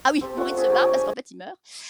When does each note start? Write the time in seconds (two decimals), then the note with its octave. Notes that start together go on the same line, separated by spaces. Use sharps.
0.21 C4 G4 A5
0.37 F3 A3 D5 F#5
0.57 G#4 E5 G#5 A5
0.70 G4 G#4 A#4 C#5
0.83 D4 C#5
0.97 G#5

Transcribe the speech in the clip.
Ah oui, Maurice se barre parce qu'en fait, il meurt.